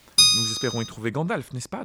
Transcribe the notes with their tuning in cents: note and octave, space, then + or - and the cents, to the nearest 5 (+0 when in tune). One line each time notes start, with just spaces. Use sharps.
D#6 -5